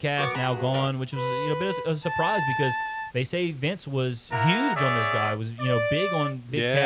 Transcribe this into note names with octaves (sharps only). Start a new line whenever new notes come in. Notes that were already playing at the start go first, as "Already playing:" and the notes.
F#3 B3 A#4 C#6 D6
F#4 G#4 A#5 B5
G2
D3 A#4 F5
B4
A5
A#3 E4 A#4 F#5 A#5
B3 G#4 C#5 D5 E5
D5